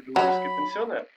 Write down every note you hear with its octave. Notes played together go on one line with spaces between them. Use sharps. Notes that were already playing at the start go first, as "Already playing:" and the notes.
F#3 B5